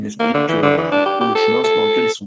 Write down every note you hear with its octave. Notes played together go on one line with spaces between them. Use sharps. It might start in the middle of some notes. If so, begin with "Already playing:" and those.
A#3
D3
E3
D3
E3
D4
G4
G4
A4
A4